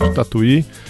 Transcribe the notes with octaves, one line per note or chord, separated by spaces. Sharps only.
E2 F#3 A4 D5 C6 A#6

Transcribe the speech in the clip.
de Tatuí.